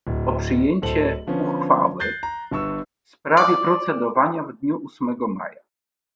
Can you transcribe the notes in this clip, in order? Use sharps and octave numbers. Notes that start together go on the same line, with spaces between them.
D1
D1 A4 C5 F#7
D3 F3 B3 C#4
F#6 G6 A6 C7
A#5
G1 G2 C#6 E6
D5